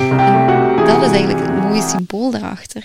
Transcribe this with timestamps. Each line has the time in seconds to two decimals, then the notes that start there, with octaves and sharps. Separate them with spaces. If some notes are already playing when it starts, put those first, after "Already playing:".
Already playing: C3 G4 G5
0.11 C2
0.19 G4 G5
0.34 A3
0.48 F#4 F#5
0.55 C3
0.78 E3 G#4 G#5
1.00 C3